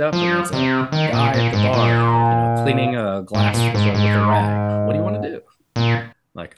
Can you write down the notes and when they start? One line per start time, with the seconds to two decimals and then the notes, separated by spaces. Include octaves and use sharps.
0.13 F3
0.53 C3
0.92 D#3
1.13 A#2
1.34 A#2
1.53 G#2
1.73 A#2
3.34 G#2
3.54 A#2
3.75 G#2
3.94 G#2
5.76 A#2